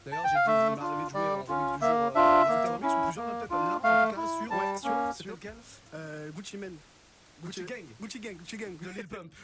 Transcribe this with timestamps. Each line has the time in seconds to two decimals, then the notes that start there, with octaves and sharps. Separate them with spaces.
0.12 A5
0.24 G5
0.35 F5
0.47 A3 E5
0.80 D4 F4
1.14 G3 D5
1.48 C#4 F4
1.81 A#3 E5
2.15 D4 F4 E5
2.49 A#3
2.82 C#4 E4
3.17 A#3
3.50 D4 F4
3.83 A3 F5
4.17 E4
4.50 G3 A5
4.84 A#3 C#4